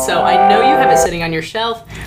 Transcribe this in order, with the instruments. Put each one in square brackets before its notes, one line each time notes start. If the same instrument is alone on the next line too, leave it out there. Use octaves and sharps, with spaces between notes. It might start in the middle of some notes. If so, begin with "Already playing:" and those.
Already playing: [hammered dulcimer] C3 E5
G3 F#5
G3 G5
G3 G5
E3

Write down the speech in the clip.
So I know you have it sitting on your shelf.